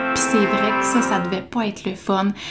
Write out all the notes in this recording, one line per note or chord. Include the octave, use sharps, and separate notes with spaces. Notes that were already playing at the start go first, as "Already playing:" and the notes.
Already playing: F3 A3 C4
E2
C3
G3
F2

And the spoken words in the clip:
Puis c'est vrai que ça, ça devait pas être le fun.